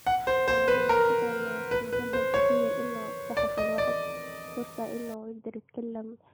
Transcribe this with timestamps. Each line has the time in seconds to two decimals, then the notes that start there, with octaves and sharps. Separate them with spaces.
0.07 F#5
0.27 C5
0.48 C5
0.68 B4
0.89 A#4
1.71 B4
1.93 B4
2.13 C5
2.34 C#5
3.37 D5
3.58 D#5
3.78 D5